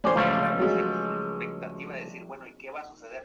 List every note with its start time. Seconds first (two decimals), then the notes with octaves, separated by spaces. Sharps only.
0.04 A1 C#4 C5 D5
0.16 C#2 F3 G3 A3 F5
0.59 F#3 G#3